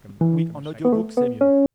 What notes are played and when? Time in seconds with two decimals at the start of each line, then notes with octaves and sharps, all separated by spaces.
0.21 E3
0.85 B3
0.92 A3
1.17 B3
1.41 C#4